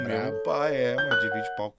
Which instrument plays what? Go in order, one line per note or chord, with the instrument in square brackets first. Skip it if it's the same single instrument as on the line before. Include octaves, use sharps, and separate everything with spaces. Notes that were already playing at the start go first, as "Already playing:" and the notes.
Already playing: [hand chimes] C#5 [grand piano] G6
[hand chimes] A4
A4
C#5
C#5
C#5
[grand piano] G6
[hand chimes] A#4 [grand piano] F#6
[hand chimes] F#5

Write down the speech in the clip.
mesmo bravos. pai, é, mano. Divide palco